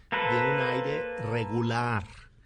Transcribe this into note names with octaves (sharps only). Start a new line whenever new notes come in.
A#3 A4 B4 C5